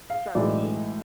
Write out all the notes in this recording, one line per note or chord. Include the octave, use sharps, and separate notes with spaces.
F5
B1 A2 E3 G#3 D5